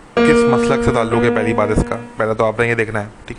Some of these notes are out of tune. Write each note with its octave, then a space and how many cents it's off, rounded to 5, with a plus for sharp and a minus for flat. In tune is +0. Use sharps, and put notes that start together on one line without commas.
A#3 +15
A#3 +40